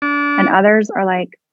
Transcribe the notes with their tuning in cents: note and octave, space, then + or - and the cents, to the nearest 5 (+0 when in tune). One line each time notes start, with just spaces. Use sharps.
D4 -30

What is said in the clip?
and others are like